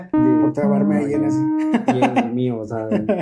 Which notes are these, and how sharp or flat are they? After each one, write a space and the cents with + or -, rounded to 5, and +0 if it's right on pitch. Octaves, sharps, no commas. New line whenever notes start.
D#4 -20
G#3 -45
D#4 -5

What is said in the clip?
por trabarme ahí en ese. Y mío, o sea,